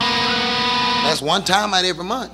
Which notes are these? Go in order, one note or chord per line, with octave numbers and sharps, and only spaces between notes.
A#3 B3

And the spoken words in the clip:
That's one time out every month.